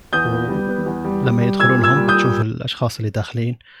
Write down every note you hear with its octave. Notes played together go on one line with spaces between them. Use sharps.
E2 D#6 G6
B3
G3
B3
E2
G3
G3
G3
A#2 E6 G#6
A#2
E6 G#6
G3
D#6 G6
A#2